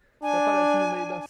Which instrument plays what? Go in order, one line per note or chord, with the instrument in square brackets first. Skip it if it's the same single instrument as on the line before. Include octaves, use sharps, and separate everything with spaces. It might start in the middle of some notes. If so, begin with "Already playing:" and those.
[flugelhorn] D4 [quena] G#5